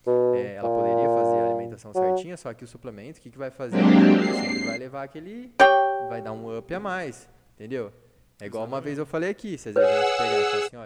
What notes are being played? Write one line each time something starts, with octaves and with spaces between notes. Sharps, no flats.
B2
A#2
F#3
F#3 G#3 A#3 C4 D4 G4
C7
G4 C#5 G5
G#4 B4 C#5 F#5 E6